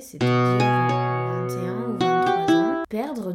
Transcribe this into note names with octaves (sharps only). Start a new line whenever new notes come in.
B2
G#5
C#5
F#4
G4
E4